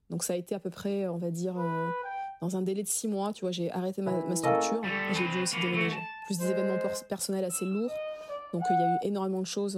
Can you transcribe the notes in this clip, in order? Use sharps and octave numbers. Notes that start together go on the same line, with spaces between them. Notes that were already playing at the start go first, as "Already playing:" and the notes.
B4
G5
E3
A#3 C#4 A4 D#5
G3 A4
C4 B4
A#3 B3
A3 F#4
A5
G#3 C5
E6
D#5
D5
F#5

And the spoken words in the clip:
Donc, ça a été à peu près, on va dire, euh, dans un délai de six mois, tu vois, j'ai arrêté ma, structure et j'ai dû aussi déménager. Plus des événements personnels assez lourds. Donc, il y a eu énormément de choses.